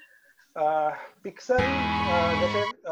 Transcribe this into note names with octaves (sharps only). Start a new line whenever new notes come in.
E2 G#2 G#5 B5 C#6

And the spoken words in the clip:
पिक्सल जैसे